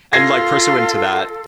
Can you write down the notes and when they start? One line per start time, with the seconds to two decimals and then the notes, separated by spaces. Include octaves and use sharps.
0.13 F4 A4 G#6 A#6 C7